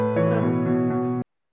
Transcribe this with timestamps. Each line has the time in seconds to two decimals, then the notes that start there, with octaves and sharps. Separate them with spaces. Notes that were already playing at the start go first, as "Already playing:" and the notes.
Already playing: A2 B4
0.16 E3 C#5
0.41 B2
0.66 B2
0.90 B2